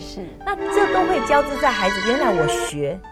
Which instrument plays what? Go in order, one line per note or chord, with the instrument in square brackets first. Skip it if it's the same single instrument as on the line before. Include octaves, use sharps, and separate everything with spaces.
[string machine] E4 G4 C#5 A#5
A4 C#6
B5 C#6 F#6 G#6 B6
F4 A#4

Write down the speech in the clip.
是。那这都会交织在孩子。原来我学。